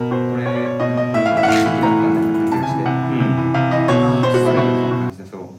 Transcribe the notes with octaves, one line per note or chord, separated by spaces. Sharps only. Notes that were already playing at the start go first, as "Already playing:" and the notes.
Already playing: B2 A#4
B2 C5
B2 C#5
D5
C#5
B2 D#5
D#5
A2 E5
F5
E3
E5
F#5
A2 F5
E3
A2 A#5
E3
A2
E3
C3 A5
G#5
E3
C3 F#5
E3
C3
E3
C3 F5
E3 D#5
B2 C#5
B2 C5
F#4
E4
B2 E4
B2